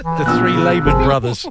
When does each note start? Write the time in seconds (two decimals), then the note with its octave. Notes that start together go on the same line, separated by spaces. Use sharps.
0.03 E3
0.26 A#1 B2 E6 F#6
0.49 C#3
0.85 G1 C3 F3 G#4